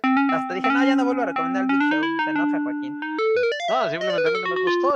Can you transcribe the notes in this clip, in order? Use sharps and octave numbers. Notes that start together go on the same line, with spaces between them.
C4
C#4
C4
C4
C#4
C4
C#4
D4
D#4
E4
D#4
D4
D#4
A4
B4
A#4
D5
F5
E5
D#5
D5
B4
A#4
A4
F#4
F#4
F4